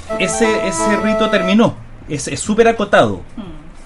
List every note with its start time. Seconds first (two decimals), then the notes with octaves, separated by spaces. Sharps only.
0.09 A3 E5
0.21 E5
0.27 A3
0.33 G5
0.43 E4 E5
0.61 E4
0.78 A3
0.96 A3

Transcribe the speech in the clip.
ese, ese rito terminó. Es súper acotado.